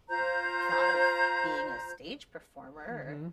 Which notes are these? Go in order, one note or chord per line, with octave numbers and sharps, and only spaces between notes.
F4 C5 A#5 G6